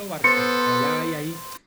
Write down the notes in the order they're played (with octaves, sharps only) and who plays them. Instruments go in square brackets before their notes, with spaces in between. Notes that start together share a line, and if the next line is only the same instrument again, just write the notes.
[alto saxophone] B3 [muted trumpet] A4 [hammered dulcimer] C5 [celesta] C#7